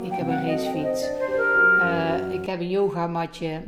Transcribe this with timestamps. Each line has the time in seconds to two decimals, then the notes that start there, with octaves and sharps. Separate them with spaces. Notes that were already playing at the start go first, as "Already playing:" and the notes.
Already playing: F#3 A#3
0.11 G5
0.20 C3
0.28 F#5
0.47 A4 D#5
0.66 G5
0.74 C5
0.83 D#5
1.00 D4 D5
1.19 C5
1.28 G4
1.37 A#4
1.55 F#3
1.82 F#2
2.10 F#3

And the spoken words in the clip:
Ik heb een racefiets. Uh, ik heb een yogamatje.